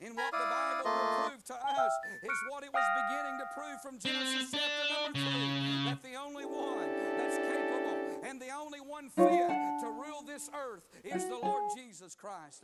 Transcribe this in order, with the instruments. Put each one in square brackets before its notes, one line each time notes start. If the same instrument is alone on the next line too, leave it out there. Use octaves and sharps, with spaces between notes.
[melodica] A#4 G#5 A#5 B5
E4 D5 F5 D#6
A3 A#3 F4 D#5
[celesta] G#5 G7
E5 G5 E6 F6
A6
C#6 F6 F#6 C#7 D7
[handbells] F5 G5 D#6 F6 A#6
[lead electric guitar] C4
D4
C#3
[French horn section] C#4 D4 E4 G4 A4
[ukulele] D#4 F4 C#5
F4
D4 F#5 A5
F#4 F#5
G#4 G#5